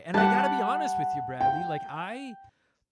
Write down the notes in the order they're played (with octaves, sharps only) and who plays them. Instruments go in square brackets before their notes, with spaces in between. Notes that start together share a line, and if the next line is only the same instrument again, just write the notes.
[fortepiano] G3 [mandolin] F#5 A5
[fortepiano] G5